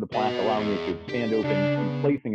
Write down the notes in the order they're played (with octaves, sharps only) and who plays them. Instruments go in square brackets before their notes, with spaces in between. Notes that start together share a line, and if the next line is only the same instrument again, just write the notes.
[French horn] B2 [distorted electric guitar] B4 D#5
[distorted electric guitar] E2 [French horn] G#3
[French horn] D3 [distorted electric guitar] G4
[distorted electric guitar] C#3 [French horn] D4
[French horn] B3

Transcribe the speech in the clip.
the plaque, allowing it to expand open and placing